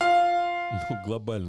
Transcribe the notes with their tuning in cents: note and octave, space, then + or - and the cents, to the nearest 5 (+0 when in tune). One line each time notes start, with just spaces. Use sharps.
F4 -5 F5 +0